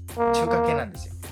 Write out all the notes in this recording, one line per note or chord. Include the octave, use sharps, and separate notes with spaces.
A#3
A#3